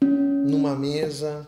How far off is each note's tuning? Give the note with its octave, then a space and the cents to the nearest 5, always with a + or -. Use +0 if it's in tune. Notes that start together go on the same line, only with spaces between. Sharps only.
C#4 +15